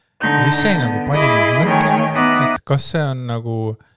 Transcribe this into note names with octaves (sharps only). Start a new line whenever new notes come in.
D3 D#4 G6
D3 B3
E4 G#4 D#5 B5 D6
D#3 E3 A3 G#4 C#5 G5
B3 D#4 E5 D6 D#6 F#6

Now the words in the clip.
ja siis see nagu pani mind mõtlema, et kas see on nagu,